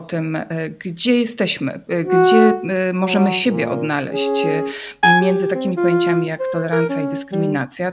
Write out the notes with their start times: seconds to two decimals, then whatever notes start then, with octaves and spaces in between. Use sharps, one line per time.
2.04 F#4
3.01 F#3
3.45 A#2
4.10 C#4 G#4
5.03 G#5
5.21 G4
5.54 C4
5.77 F4
6.40 C5
6.73 A#4
6.90 C#4
7.32 G3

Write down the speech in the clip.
tym, e, gdzie jesteśmy, e, gdzie e, możemy siebie odnaleźć między takimi pojęciami jak tolerancja i dyskryminacja.